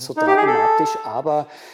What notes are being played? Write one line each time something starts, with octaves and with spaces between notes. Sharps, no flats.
D#4
G4
G#4
A4